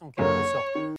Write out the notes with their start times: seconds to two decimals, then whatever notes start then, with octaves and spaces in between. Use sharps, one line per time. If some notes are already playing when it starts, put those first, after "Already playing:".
0.19 F#1 F#2 D3 F#3 A#3 C#5
0.75 D#3